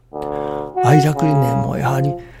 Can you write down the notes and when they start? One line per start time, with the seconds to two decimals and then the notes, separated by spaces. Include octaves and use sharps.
0.14 D2
0.75 F#4
1.16 C#3
1.83 F3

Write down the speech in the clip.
愛楽理念もやはり